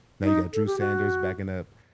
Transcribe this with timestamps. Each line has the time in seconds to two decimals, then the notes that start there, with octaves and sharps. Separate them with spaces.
0.23 D#4
0.53 A4
0.66 G4
0.79 F#4